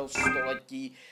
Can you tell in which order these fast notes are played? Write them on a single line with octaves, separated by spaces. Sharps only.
E7 D7 C7 D#6 G6